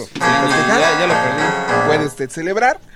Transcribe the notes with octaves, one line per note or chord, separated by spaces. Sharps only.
C#3 F3 A#3 C#4 F4
D#3 A#3 D#4 G#4 D#5
D#3 A#3 C#4 F#4 B4
A#2 F3 G#3 D#4
F2 C#3 F#3 C#4
A#1 A#2 G#3 B3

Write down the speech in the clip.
sin Ya, ni- ya- ya lo perdí. Puede usted celebrar.